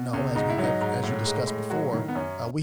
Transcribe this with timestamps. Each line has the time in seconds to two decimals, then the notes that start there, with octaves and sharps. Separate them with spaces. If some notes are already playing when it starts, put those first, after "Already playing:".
Already playing: B2
0.13 C#2 C#4
0.36 G#2 D#4
0.49 E4
0.58 F#3
0.63 D#4
0.81 G#2
1.03 A2
1.26 G#3
1.47 A2
1.70 F#3 F#4
1.93 D#3 E4
2.08 B3
2.15 F#2 C#4